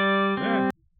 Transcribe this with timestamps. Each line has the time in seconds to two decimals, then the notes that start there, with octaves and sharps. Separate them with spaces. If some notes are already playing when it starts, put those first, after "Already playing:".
Already playing: G3 D5
0.37 C4